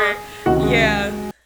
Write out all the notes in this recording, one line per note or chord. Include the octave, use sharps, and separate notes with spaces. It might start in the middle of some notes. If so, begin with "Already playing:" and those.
Already playing: G#4
C#2 C3 D#3 F#3 F#4
G#3